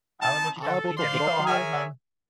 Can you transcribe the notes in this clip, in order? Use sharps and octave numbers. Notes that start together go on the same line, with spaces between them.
C4 D#4 A5
A4
C5 D5 F5 C6
G#4 A#4 C#5 E5 G#5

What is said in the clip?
alebo ti tam alebo príde Michael Hartman.